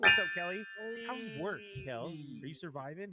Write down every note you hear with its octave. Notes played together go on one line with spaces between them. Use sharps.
G6 A6 D7 D#7 F7